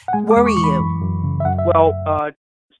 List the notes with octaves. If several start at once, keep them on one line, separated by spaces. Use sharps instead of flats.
F#5
G#3 G#5
D6
E2
C#6
E3 C#6
B5
F#2
F#2
C#3
E5
F#2 F#5
E5